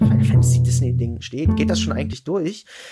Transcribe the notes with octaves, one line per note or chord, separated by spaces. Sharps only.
G#2 C3 G#3 A3
F2 B2
F2 A3